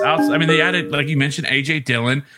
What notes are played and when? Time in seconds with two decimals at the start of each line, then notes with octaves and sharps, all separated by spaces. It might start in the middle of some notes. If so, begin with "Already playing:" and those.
Already playing: G4 D#5
0.18 D4
0.49 A#4